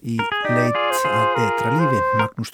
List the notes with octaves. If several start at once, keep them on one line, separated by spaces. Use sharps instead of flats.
A#4
G#4
D#4 G4 D5
F4 G#4
C5
F4 G#4
A#4
C5
A#4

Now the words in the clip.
í leit að betra lífi. Magnús